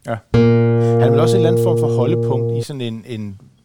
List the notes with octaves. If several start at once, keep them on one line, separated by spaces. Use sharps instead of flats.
A#2 A#3